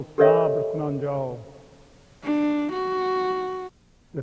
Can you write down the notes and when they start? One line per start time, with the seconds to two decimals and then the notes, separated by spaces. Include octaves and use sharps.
0.18 G4 A4 A#4 C#5 D#5 E5
2.24 D4
2.73 F#4